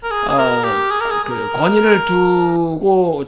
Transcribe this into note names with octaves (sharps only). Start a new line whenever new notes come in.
A#4
G#4
G#4
A#4
G4
G#4
A#4
G#4
G#4
A#4